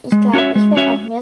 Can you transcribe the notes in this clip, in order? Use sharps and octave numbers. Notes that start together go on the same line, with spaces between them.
G#3
C#4 F#4 C#5 E5
G#3
C#4 F#4 C#5 E5